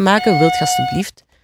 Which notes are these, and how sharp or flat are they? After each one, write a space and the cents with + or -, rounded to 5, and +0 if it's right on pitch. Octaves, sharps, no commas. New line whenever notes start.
F#5 -25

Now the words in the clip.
maken. Wilt je alstublieft